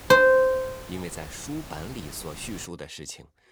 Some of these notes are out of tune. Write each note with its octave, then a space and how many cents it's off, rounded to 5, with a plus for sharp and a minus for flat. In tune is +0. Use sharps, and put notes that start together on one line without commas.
C5 -10